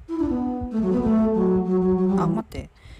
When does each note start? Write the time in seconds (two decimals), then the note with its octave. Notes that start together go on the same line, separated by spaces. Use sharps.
0.09 E4
0.19 D4
0.30 B3
0.72 A3
0.82 F#3
0.92 B3
1.03 A3
1.34 F#3
1.65 F#3
1.81 F#3
1.97 F#3
2.08 G3
2.18 E3